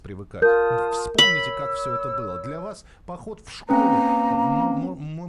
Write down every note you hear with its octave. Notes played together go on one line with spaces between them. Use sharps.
F4 A#4 A5 D#6 G6
C#5 B5 E6
A#3 C4 C#4 B4 A#5